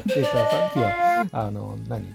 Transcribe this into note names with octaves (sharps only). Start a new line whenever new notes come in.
C5
D4 D5
D#5
D#5
F4 F5